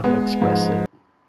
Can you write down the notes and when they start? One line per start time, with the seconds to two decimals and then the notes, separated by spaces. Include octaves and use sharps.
0.04 G#3 B3
0.41 G#2 F3